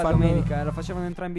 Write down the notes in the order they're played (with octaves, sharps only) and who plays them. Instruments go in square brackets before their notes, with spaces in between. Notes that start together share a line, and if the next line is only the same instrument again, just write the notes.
[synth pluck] G#1 A#2 D#3 F3